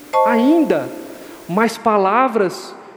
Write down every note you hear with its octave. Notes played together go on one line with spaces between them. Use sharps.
C5 D#5 A5 C#6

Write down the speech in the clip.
ainda, mas palavras